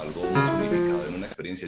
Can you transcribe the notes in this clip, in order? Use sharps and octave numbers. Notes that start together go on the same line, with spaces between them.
F#4
C#3
E4
G#3
F3